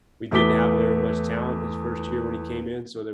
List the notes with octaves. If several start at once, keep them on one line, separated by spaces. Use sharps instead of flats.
E2 A3 B3 D6 B6 G7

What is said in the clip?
we didn't have very much talent his first year when he came in, so there